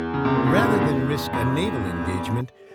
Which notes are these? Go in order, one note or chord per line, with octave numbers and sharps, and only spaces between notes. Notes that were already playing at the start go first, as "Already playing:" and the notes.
Already playing: E2
C#3
C3
A#2
G#2
G2
E2
F2